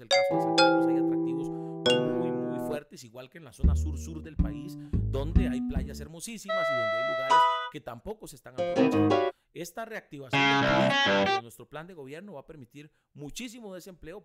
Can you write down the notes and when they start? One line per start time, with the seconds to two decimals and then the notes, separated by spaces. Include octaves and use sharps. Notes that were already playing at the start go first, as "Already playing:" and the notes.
0.11 C#5 F#5 C7
0.31 E3 G4
0.58 C5 G#5 F6
1.86 B2 B4 F7
3.63 D#2
4.39 D3
4.93 G#1
5.35 B3
5.76 D2
6.50 E5
7.30 B4 B5 D#6
8.58 F3
8.76 C3 D#3 E3 B3 C4
8.92 D2 G#2 D#3 D#5
9.10 F#4 G4 B4 C#5 D5 F5
10.33 C#3
10.62 C2
10.90 C#4
11.06 G2
11.26 G4